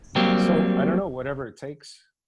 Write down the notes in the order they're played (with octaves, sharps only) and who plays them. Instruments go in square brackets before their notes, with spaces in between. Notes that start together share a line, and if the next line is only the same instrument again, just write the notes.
[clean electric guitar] F#3 G3 A#3 C4 G4